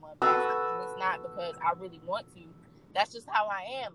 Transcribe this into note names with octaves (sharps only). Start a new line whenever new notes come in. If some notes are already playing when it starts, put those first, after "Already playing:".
F#4 A4 B4 E6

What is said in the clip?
one basket, and it's not because I really want to. That's just how I am.